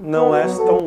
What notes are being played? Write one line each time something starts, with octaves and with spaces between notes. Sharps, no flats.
B3
F#4
F#3
A4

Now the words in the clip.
não és tão